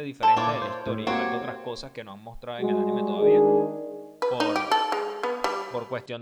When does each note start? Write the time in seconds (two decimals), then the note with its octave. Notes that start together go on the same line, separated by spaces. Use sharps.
0.23 A4 C5
0.37 A#2 E4 F4 C#5 D5
0.62 C5
0.87 A2
1.07 A#3 C4 F#4 G4 C#5
2.60 G3 G#3 F#4
3.19 D#3 G#3 D4 G#4
4.22 B4
4.40 D#4
4.56 G4
4.71 A4
4.92 G#3
5.23 B3
5.44 G3